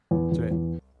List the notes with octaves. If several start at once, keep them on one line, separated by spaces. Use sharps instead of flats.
E2
E2
E2